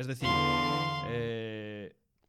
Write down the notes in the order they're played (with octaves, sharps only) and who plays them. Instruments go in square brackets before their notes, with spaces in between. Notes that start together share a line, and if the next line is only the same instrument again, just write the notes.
[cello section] E2 D3 [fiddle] F5 C6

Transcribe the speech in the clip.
Es decir, eh,